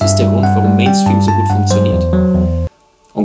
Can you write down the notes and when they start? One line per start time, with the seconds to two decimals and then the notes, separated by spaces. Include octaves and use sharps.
0.01 G2 E5
0.22 G3
0.43 G2 F#5
0.64 G3
0.86 G3 G5
1.06 G2 A5
1.28 G2 A5
1.50 G2 F#5
1.70 F#3 C5
1.92 E2
2.13 F#3
2.34 E2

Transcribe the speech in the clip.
ist der Grund, warum Mainstream so gut funktioniert. Und